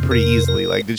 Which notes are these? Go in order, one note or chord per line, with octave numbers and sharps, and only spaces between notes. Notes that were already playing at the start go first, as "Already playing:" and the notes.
Already playing: F2 C3
A#4
A#4